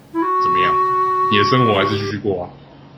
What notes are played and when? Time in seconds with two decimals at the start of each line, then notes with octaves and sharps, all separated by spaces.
0.13 E4
0.22 F#4
1.73 G4
1.81 F#4
1.90 G4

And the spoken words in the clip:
怎么样，你的生活还是继续过啊。